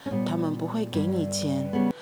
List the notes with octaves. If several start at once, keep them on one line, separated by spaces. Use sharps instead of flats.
C#4
A#2 G3 B3
G2 G3
C#3 G3 B3